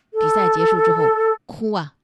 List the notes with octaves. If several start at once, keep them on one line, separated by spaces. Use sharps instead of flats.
A4